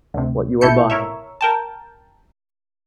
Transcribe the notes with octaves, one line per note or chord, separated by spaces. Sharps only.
D2 C3
A#1 B2 E4 A4 G6 C#7
A#4 C#5 E5
A#4 G5 A5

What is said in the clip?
what you are buying.